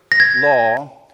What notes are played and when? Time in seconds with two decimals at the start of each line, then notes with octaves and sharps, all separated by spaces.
0.12 A#6
0.20 G#6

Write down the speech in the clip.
law.